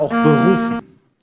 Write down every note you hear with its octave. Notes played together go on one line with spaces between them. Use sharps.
A#3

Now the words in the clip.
auch berufen.